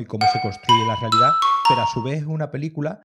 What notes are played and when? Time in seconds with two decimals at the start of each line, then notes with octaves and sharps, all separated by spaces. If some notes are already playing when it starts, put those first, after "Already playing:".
0.21 F#5
0.69 B5
1.12 E6
1.42 C#6
1.65 A#5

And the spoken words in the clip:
Y cómo se construye la realidad, pero a su vez es una película